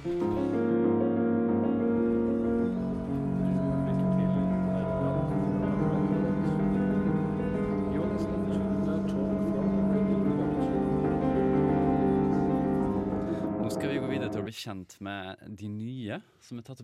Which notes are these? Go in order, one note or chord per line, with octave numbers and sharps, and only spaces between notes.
F3
G#2
C#4
A#3
F3
G#2
C#4
A#3
F3
G#2
C#4
A#3
F3
G#2
C#4
A#3
F#2
F#1
F#1
C#3
F#2
F#1
F#1
C#3
F#2
F#1
F#1
C#3
F#2
F#1
F#1
C#3
D#3
G2
B3
G#3
D#3
G2
B3
G#3
D#3
G2
B3
G#3
D#3
G2
B3
G#3
G2
G1
G#3
E3
G2
G1
G#3
E3
G2
G1
G#3
E3
G2
G1
G#3
E3
D3
D#2
C4
G3
D3
D#2
C4
G3
D3
D#2
C4
G3
D3
D#2
C4
G3
G#2
A#1
A#1
E3
G#2
A#1
A#1
E3
G#2